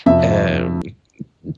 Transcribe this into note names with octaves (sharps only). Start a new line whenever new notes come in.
F2 C3 F3 E5